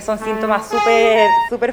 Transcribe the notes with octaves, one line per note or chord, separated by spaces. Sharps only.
A3
G#4
A#5